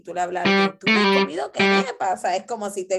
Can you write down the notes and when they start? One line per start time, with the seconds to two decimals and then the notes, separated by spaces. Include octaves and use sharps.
0.46 G3
0.88 A3
0.96 G#3
1.04 G3
1.60 G3